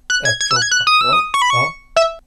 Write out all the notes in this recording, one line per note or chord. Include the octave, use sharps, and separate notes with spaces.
F#6
G#6
G#6
E6
F#6
G#6
F#6
D#6
E6
D#6
C#6
B5
C#6
E5